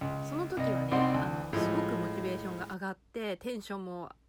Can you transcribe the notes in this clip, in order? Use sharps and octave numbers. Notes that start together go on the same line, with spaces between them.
C#2
C2 D#5
C2 C4 D#4 D5 F#5 C6
D2
A2 F3 G#3